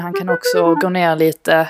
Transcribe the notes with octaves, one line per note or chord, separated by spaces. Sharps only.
G4
B4
B4
A4
E4
D4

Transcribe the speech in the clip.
Han kan också gå ner lite.